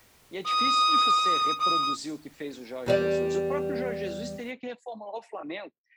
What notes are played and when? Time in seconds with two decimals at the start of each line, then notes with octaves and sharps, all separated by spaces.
0.47 D#6
1.61 D#6
2.86 E2 G3 D5